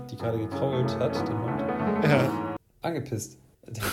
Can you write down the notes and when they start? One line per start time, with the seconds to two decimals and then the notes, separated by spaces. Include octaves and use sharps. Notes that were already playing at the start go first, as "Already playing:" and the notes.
Already playing: B3
0.19 F#2 E3
0.52 F#2 C#3 E3 C#4
0.72 A3
0.83 F#2 C#3 E3
1.10 C#4
1.15 G#2 E3 B3
1.48 E2 D3 A3
1.58 C#4
1.68 B3
1.79 F#2 D3 A3
1.87 G#3
1.95 A3
2.04 B3
2.11 G#2 E3 C#4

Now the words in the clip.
die gerade gekrault hat, den Hund, ja. angepisst.